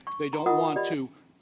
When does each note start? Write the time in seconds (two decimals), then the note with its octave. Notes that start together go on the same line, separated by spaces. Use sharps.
0.07 C#6
0.33 A#5 C6
0.46 F4 A#4 D#5 F#5 D#6
0.75 G4 D5 D#5 B5